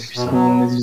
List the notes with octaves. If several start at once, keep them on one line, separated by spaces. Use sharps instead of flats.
B2
F#2
F#3